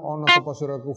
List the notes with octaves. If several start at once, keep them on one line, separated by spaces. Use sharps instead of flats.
F4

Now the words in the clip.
ana sapa sira ku